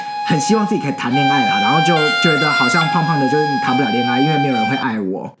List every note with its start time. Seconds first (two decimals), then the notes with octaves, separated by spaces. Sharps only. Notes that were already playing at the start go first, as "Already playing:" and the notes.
Already playing: G#5
1.12 G5
1.96 F5
2.39 F5
2.82 G#5
3.67 G5
4.51 G5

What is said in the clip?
很希望自己可以谈恋爱啦，然后就觉得好像胖胖的，就是谈不了恋爱，因为没有人会爱我。